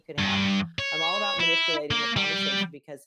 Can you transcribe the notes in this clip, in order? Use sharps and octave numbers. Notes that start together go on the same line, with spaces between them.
G2
C#5
E4
A#3
G3